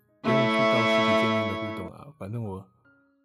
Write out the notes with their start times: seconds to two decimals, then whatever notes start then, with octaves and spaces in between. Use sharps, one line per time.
0.25 A3 E4 C#5